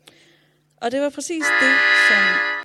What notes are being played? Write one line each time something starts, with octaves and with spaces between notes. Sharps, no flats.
D4 F4 G#4 B5